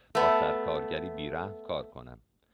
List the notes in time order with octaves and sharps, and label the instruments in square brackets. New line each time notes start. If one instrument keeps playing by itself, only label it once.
[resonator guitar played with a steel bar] A3 B3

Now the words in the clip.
با سرکارگری بیرحم کار کنم؟